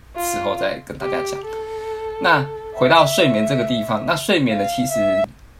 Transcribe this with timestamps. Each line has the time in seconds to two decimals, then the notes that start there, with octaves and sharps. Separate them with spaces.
0.15 F4
1.01 G4
1.45 A4
2.75 E5
4.47 F5
4.91 E5